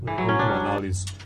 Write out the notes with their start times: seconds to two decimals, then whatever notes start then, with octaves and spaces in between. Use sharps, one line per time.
0.07 E3
0.18 F#3
0.29 C#4
0.39 D4